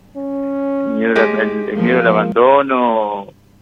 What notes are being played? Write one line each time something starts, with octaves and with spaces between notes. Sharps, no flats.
C#4
G#3 G4
F3 A#3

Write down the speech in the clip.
el miedo, el, miedo al abandono,